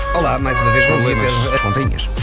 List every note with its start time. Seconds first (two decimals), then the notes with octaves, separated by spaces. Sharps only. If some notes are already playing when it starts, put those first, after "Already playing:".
Already playing: C#5
0.15 A#3 C#4 F#4
0.47 B3 D#4 F#4 C#5
0.79 G3 B3 D4
1.12 C4 F4 C5
1.44 G3 C4 D#4 D5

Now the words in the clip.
Olá, mais uma vez, bom Problemas. dia, Pedro. As Fontainhas.